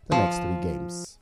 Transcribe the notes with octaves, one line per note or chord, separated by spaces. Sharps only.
F3